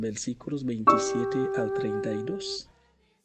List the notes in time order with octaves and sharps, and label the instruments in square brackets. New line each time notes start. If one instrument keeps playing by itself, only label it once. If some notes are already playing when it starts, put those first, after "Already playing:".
[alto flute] G4 [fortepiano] C#6 E6